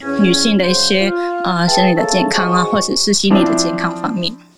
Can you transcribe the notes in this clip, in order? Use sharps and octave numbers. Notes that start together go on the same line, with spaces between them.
E2 C#4
C#3 F#3 C5
F4
G#4 B4 E5 G5 A5
A#3 G#4 A4 C#5 E5 A5
G#2 C#4 F#4 G#4 C#6
F3 C4 D4 E4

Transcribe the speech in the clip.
女性的一些呃生理的健康啊，或者是心理的健康方面。